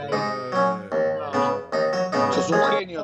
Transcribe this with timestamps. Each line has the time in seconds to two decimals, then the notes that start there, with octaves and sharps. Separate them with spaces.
0.12 G#2 D#4
0.52 F#3 C#4
0.92 D#2
1.33 C#3 B3
1.73 D#2 D#4
1.93 F#3 F#4
2.12 C#3 B3 D#4
2.33 F#3 F#4
2.52 D#2 G#3 G#4
2.63 C#4